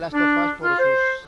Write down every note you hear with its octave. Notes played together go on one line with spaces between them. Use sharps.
D4
F4
C5